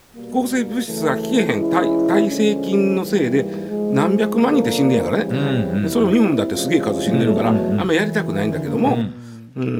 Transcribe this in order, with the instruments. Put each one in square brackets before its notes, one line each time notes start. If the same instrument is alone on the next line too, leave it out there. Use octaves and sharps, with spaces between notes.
[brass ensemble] B2 G3 A#3
F#2 C#3 E3 A3
E3 G#3 C#4 E4
D3 F3 G#3 C#4
G#2 E3 G3 A#3
G#2 F3 G#3
F2 D3 F3 A#3 D4
C#3 E3 G3 C4
A#2 G3 C4 E4
C3 E3 G#3 C#4 F4
E2 B2 F#3 A3
F#2 C#3 E3
D3 F#3 A#3 D#4